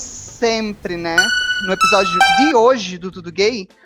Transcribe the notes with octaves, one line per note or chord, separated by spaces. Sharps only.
F#6
E6
G5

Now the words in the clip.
sempre, né? No episódio de hoje do Tudo Gay,